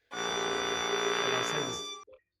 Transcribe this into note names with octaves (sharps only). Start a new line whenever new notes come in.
A#1 G4 G#4 F#5 D6